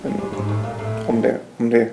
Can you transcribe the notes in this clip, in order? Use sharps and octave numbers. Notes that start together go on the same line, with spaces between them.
G#3
G2 G3
G#2 G#3
A2 A3
A#2 A#3
A2 A3
G#3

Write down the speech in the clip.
Mm, Om det, om det